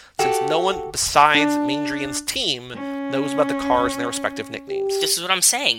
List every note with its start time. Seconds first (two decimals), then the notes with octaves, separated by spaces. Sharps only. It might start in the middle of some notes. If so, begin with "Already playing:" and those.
0.19 F#4 G4 A4
1.35 D4
2.74 C#4
4.69 G4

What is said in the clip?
since no one besides Maindrian's team knows about the cars and their respective nicknames. this is what I'm saying.